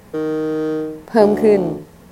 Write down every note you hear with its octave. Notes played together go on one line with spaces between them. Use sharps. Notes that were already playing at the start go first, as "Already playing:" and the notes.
D#3
D2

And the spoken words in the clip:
เพิ่มขึ้น